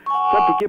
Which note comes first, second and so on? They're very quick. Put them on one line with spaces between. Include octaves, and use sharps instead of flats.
C#6 G#5 F#5